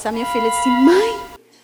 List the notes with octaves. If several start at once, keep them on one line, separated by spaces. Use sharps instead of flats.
F5 B5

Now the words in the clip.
A minha filha disse: Mãe,